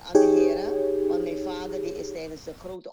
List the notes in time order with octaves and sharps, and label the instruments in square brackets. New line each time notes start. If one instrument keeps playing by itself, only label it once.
[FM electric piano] D#4 G4 G#4 C#5